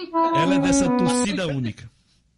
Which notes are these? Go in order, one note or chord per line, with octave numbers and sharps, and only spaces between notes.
E4
E4
C#4
C#4
B3